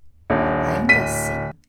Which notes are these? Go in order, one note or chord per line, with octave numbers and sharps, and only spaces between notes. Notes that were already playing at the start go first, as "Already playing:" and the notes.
D#1 A#1
D1 B6 D#7